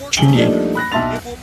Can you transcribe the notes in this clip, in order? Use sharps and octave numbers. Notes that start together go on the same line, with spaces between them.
D#1 G#5 F#7 G7
F3 G3 A3 A#3 D4 D#4
B5 F#6 A#6
B1 E5 A5 C6 A6 F7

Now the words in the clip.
чи ні?